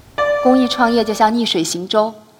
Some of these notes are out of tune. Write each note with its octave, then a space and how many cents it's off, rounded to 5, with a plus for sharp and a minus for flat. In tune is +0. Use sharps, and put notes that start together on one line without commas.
D5 -10